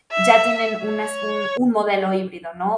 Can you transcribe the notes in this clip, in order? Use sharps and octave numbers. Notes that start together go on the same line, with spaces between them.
E5
C#5